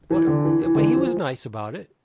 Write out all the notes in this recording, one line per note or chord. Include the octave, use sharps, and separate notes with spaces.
E3
D3
E3
E3
D3
E3
F3